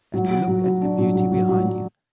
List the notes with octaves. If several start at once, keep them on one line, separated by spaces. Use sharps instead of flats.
F#3
F#4
F#3
F#4
D4
F#3
F#3
F#3
F#3
F#3